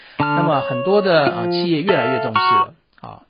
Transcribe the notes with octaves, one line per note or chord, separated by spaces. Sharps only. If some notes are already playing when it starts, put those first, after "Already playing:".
D3 A5 F6
C#5
F3 F4
A4 E5 F5
F#4 A#5 C#6 F6